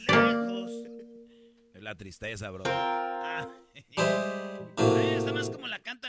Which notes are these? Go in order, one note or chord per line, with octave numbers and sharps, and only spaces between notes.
A#3 D5
C4 F4 A#4
G3 G#3 G#4 C5 E5
A2 C3 F#3 A#3